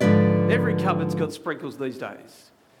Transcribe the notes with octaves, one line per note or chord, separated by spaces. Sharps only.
G#2 D3 F3 A#3 B4 D5